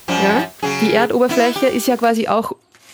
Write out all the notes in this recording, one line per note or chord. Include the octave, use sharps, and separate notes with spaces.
F#2 F3 G3
C#3 F#3 G#4
B3 E4
G4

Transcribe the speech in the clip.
Ja? Die Erdoberfläche ist ja quasi auch